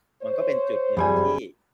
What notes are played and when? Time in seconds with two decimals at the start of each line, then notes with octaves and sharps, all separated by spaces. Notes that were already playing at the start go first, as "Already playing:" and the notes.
0.22 C5 C#5
0.97 F#2 C3 F3 G3 G#4 D5 G#5 B5